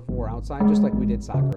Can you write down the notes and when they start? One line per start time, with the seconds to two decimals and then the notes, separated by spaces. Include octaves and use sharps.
0.09 G#1
0.60 G#3
0.93 A1
1.34 C#3